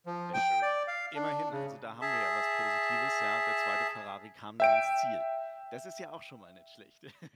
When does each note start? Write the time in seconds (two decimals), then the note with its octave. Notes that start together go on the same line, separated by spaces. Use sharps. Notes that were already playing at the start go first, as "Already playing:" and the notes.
0.06 F3
0.34 G5
0.62 D5
0.88 F5
1.15 D4
1.51 C#3
2.01 G#4 E5 A5
4.60 E5 G5 D7